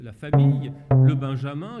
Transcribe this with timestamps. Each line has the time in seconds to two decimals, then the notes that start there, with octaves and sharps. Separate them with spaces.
0.33 C#3
0.91 C3